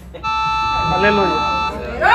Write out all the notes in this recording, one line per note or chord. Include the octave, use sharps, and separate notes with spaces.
A5 D6 E6